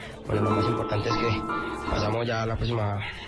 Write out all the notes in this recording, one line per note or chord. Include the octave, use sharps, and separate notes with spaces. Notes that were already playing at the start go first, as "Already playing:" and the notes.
Already playing: A2 A3
A2 E3 A3 E6
D6
C6 E6
A2 F3 A#3 C6 E6
D6 F6
A2 F3 A#3 C6 E6